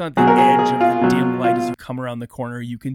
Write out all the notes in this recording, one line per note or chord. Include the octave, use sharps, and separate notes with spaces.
B2 F#3 G#4
A#4
G#4
G#4
F4
B2 F#3
F4